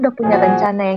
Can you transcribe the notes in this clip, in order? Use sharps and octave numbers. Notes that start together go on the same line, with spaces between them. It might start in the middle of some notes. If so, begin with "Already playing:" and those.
A#2 F3 G#4
F#4
G#4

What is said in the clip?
sudah punya rencana